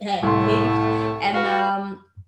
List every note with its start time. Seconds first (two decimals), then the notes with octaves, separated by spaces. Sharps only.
0.23 C2 A2 A3 C6
1.34 F#4 B4 F5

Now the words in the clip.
heeft. En um,